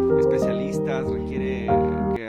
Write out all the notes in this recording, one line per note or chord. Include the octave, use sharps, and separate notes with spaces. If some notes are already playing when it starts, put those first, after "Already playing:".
Already playing: F2 G4
D#3 A#4
C5
G3 D#5
D#3
D#2
G3
D#2 F5
G3